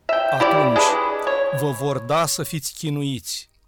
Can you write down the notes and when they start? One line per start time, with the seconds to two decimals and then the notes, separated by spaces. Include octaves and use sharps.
0.09 E5 G5
0.40 E4 G4 D5
0.76 G#3 D4 B4
1.27 C#5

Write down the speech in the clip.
Atunci vă vor da să fiți chinuiți